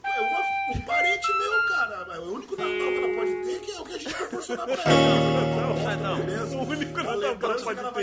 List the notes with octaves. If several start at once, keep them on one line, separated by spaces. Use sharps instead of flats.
G5
F5
E6
F6
G#3 F#4
D#2 A#2 C#4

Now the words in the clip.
é uma- um parente meu, cara. É o único Natal que ela pode ter que é o que a gente proporcionar pra ela. Não, Não, o Natal não, bosta pra criança. O único a Natal que ela lembrança pode que ela ter.